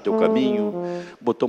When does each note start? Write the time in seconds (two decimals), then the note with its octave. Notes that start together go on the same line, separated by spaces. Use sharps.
0.10 A3
0.41 G#3
0.72 F3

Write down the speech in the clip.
teu caminho, botou